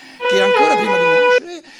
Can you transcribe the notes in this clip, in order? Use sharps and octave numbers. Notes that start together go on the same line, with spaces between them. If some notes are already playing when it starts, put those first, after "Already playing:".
B4
G#4
B4